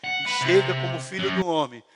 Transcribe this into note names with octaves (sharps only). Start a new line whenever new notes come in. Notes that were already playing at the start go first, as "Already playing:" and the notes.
F#5
B4
C3
F#2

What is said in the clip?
e chega como filho do homem.